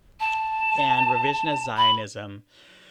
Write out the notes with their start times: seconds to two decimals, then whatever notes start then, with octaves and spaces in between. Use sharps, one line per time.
0.20 A5
1.76 B5